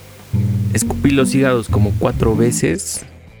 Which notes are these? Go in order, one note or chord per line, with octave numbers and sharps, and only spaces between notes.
G2 A#2
F1 A#3
F#3 G3 B3
F2 A2
D1 C2
E3 A3 D4